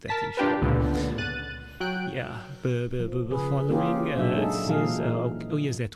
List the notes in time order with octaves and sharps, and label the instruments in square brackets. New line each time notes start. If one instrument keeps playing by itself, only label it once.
[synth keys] A#4 A5 B6
D4 F4 G4 A#4 B4
C#2 A#2 D3 B3
F#6 A6 D#7
F#3 G5 F#6 D7
[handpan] F3
C#3 G#4 B4
A#3 C#4 F4 G4 G#4
A#2 F#3 D4 E5
G#3 D#4 G#4 A4
A#2 E3 F3 D#4 G#4 F5